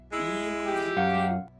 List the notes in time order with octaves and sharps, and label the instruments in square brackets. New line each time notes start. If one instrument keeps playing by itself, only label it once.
[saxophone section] G#3 E4
[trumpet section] G4
[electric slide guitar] F#2 [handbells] F5 F#5